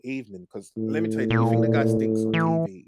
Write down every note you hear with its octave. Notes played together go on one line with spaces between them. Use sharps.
A2
A#2
E3